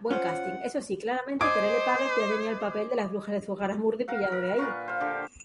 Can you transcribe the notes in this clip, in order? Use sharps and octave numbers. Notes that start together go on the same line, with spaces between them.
C#4 F4 C5 F#5
C5 D#5 G#5 D6
A#4 F5 F#5
A#4
A#2 B4 C#6
C5 F5
D3 G4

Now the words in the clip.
Buen casting. Eso sí, claramente Terele Pávez ya tenía el papel de las brujas de Zugarramurdi pillado de ahí.